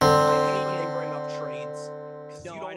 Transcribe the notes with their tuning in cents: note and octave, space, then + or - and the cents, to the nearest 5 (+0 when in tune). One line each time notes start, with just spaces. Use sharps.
D3 +20 C4 +0